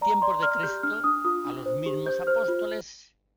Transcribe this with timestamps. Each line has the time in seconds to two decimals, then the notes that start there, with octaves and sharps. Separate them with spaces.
0.01 D5 A#5
0.22 D5 C6
0.43 D5 F6
0.63 G4 G6
0.83 D4 F6
1.04 D4 D#6
1.24 F4 D#6
1.45 D4
1.66 C5
1.86 G4
2.06 C5 G6
2.27 C5 F6
2.48 F4